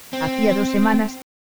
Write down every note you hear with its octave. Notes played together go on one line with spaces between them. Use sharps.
C4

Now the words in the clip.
hacía dos semanas,